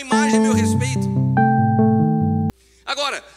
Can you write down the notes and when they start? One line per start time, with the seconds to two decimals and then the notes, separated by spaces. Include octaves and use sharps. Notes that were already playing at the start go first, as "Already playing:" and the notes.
0.12 A3 A5
0.33 A3
0.53 G2
0.74 C3
0.96 G3
1.17 C3
1.37 A3 G5
1.58 A2
1.79 A3
1.99 D#3
2.21 G2